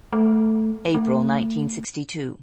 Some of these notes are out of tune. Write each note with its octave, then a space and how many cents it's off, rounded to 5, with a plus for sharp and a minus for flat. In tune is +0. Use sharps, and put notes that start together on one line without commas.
A3 +0
A3 +35